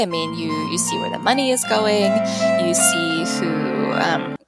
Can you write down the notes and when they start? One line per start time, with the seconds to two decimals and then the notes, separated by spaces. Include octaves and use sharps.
0.11 A2 F3 A#3 C6
0.49 C6
0.87 A#5
1.25 G5
1.63 A2 G3 C4 F5
2.02 E5
2.40 E5
2.78 F5
3.16 D3 A3 C4
3.92 F5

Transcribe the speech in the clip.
I mean, you you see where the money is going, you see who um,